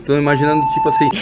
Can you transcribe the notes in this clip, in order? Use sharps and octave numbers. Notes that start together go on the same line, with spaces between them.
A5